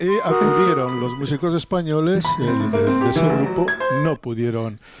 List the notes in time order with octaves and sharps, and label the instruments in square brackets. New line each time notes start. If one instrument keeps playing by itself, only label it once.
[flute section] C6
F#4 A#4 D#6
B5
[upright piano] B5
C4
A2
A#3
C4
G4
E3
A1
F#3
G#6
C5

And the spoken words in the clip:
y acudieron los músicos españoles eh, de, de ese grupo, no pudieron